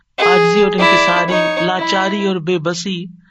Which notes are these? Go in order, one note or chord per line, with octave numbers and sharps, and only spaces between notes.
G#4
E4 D5
D#4 C#5
E4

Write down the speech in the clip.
آجزی اور انکساری، لاچاری اور بے بسی،